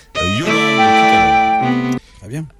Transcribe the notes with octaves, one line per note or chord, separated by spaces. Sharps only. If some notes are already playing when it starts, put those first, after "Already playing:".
D#5
A3 E4 D5
G5
C3 B3